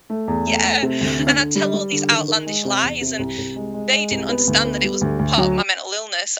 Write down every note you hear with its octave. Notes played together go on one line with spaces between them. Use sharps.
A3
E2
A3
A3
C3
D2
D3
D3
G3
G3
D3
D#3
D#3
G#3
C3
E2
C3
C2
C2
G#3
G#3
G#3
C2
B3
D2
B3
G3
D2
D2
F#3